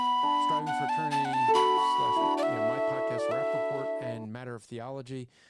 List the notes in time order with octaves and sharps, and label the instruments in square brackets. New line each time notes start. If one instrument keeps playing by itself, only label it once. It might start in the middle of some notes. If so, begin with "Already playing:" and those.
Already playing: [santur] B3 [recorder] B5
[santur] D4
[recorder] F#5
A5
A5
F#5
A5
[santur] A4
[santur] F#4 [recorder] B5
[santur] F#4
D4 E4
[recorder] D5
E5
D5
E5